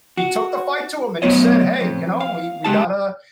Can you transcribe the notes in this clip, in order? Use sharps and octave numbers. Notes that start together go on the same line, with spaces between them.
F#4
F#3 A3 B3 C#5 D#5
F2
F5
G#3 G4 A5